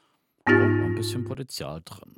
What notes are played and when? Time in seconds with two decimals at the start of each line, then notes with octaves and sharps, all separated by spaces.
0.47 G#2 B3 D#4 F4 G4 A6